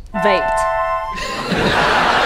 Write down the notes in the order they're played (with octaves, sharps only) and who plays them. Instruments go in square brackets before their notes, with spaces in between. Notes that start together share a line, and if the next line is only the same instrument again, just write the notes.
[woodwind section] E5 F#5 A5 [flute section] C6